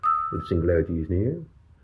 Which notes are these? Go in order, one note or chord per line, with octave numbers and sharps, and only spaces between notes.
D#6 E6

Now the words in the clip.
De Singularity is neer. Nou,